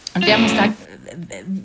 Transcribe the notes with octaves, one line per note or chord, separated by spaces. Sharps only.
A3 C#4 F4